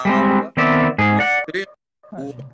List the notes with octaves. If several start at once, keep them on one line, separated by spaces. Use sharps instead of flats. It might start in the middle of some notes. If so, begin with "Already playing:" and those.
G3 G#3 C4
D#3 B3 C4 D5 E5
G#2 G#4
D5 F#5